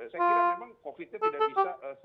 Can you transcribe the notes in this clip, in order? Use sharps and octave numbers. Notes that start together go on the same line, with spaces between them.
F4
A4
A4
G4